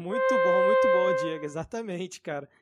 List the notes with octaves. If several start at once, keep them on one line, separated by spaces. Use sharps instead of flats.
C5